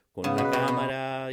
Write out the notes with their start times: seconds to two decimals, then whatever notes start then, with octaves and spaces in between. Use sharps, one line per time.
0.24 C#3 B3
0.38 B2
0.44 B4
0.53 B2
0.62 B3
0.68 B2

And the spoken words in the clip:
con una cámara